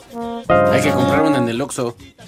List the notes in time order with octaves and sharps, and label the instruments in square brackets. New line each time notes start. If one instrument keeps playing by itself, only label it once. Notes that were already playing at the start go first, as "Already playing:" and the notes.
[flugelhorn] A#3
[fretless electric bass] G2 C#3 F3 [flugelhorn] C5 [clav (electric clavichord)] D#5 F5
[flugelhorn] C#4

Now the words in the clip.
Hay que comprar una en el Oxxo.